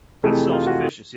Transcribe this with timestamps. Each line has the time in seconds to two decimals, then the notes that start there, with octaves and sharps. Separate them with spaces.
0.24 F2 C3 E3 A3 G#4
0.52 F4
0.67 F#4